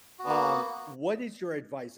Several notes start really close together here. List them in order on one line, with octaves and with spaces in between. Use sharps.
F#4 B3 A#3